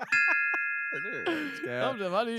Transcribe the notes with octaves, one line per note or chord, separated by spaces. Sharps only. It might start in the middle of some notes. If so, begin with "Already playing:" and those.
F6 G#6 A6 C7 D#7 E7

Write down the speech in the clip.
skal jeg, men det var lige...